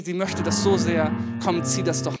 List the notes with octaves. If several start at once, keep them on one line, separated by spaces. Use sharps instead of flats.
F#2
G#2
G2
G2
A2
A#2
C3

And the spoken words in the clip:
sie möchte das so sehr, komm, zieh das doch